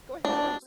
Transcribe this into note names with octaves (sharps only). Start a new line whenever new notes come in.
D4